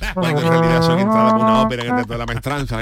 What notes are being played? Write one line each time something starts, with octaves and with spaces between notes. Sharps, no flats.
F#3
E3
D3
E3
G3
A3
A3
B3